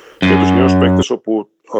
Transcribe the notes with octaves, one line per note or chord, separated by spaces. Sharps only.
F#2